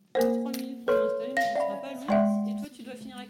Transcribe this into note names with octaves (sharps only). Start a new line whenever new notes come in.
A#3 A#4 C5 F#5
A4 B4 C#5 C6
F5 A#6
D5 E5 F#5 B5
G#3 D5 E5 F#5 G5 C6